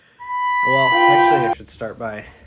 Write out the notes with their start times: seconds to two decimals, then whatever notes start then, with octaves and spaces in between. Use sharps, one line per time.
0.22 B5
0.93 F4 G5